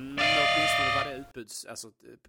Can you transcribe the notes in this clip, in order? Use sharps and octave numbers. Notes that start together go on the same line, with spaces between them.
D5 D#5 F5